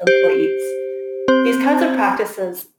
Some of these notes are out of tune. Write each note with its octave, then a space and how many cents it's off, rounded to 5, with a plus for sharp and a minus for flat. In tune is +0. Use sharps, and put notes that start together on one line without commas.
G4 +0 C5 +5
C4 +0 C5 +0